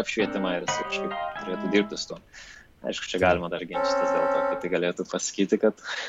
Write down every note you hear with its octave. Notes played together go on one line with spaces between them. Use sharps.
C4 D4 A4 A#4
C5 D#5 F#5 B5
G3 G4 C#5 D#5
D#5 F5 G5 A#5 C6
G#3 E4 E5 G#5
C4 C#4 A4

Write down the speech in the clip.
apšvietimą ir jisai kažkaip turėtų dirbti su tuo. Aišku, čia galima dar ginčytis dėl to, kiti galėtų pasakyti, kad